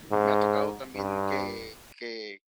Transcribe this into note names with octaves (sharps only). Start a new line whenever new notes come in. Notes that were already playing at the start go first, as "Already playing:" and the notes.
G#2
G2